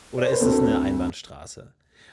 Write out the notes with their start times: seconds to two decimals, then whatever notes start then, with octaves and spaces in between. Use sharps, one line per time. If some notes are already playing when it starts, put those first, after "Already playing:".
0.17 D5
0.24 C5
0.32 B4
0.40 D2 D3 A3 C4 A4